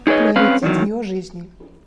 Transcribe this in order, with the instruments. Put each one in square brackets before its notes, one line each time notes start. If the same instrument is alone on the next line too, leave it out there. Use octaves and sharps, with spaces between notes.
[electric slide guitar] D#4 G#4 B4 C#5 D#5
C4 C#4 B4 F5
E2 D#3 F#3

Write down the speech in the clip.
приоритет в его жизни?